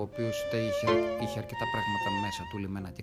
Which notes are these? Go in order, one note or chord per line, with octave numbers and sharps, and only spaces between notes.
D5
A3 F4 C6
A#5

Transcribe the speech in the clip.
ο οποίος είχε, είχε αρκετά πράγματα μέσα του λιμένα και